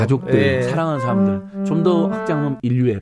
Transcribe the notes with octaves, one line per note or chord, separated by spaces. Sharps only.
F#3
C5
G3
G3
A3